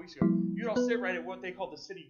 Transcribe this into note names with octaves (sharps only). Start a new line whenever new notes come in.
F3 G3 A#3 E4
B3 B4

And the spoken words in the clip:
weeks ago. You'd all sit right at what they called the city